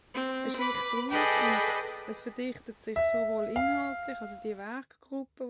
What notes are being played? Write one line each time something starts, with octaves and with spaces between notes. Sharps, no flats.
C4
B4 B5 D6
G#4 A4 B4 D5 D#5 G5
E5
F5